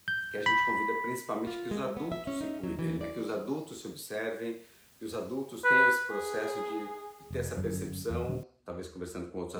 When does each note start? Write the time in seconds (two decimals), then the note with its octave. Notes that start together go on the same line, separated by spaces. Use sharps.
0.08 G6
0.46 B5
1.47 F4
1.71 G#3
1.97 B3
2.12 E5
2.27 C#4
2.41 D#4
2.64 F#3
2.79 E3
3.01 D5
5.64 B4
6.11 G#4
7.31 F1
7.57 G1 F#2 F#3
8.10 E2
8.27 D#1 D3 F#3